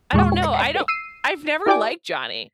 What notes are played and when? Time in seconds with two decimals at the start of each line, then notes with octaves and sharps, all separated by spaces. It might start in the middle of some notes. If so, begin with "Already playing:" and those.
0.13 E2 A#2 G#3 C#6
0.88 E6 C7 D#7
1.66 E4 G4 D5 G5 G#5 D6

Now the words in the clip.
I don't know. I don't. I've never liked Johnny.